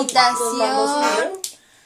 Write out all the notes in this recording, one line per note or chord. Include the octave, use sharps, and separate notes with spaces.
B5 D6 E6
G3 A#3 C#4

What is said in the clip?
¿Nos mandó su meditación. video?